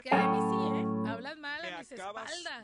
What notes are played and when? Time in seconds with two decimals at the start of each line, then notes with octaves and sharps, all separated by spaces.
0.11 A2 F#3 C#4 A4 C#5 G5